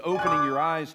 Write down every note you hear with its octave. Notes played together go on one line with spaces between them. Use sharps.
D5 G#5 D6 F#6 G#6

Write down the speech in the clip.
opening your eyes